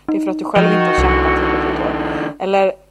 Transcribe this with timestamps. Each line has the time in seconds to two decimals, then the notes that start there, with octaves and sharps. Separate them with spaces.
0.09 D#4
0.56 F3 F#4 A#4 D#5
0.98 C2 D3 E3